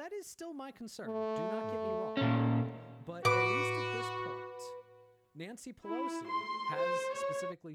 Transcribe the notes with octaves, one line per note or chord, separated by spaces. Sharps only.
A3
A#2 C#4
A2 F#4 B4 D6
E4
C6
C5
C#5